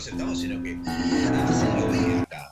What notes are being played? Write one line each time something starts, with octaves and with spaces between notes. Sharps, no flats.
F2
E2
F2
G1 G2
B1 B2
D2 D3
E2 E3
A1 A2
G1 G2
F2
A1 A2